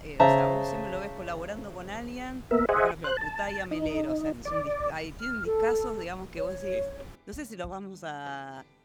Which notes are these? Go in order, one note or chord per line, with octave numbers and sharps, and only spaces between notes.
C#3 C5 E5 A5 A#5
A#3 B3 A#4 E5
G#4 C5 D#5 E5 F#5 G#5
C5 F#6
A5
D#4
D5
F6
A4
C#5